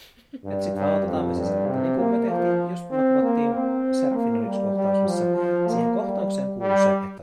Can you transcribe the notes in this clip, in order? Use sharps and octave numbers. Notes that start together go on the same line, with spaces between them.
G2
G2
F2
G2
C3
A#3
F3
C4
A#3
C4
A#3
G3
G3
F3
F3
A#3
G3
G3